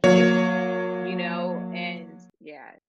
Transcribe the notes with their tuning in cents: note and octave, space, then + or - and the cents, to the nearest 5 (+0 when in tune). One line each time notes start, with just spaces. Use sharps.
F#3 -40 A#3 -10 C#5 +10